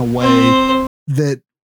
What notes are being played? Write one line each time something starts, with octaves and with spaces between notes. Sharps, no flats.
C4 C5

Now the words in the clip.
a way that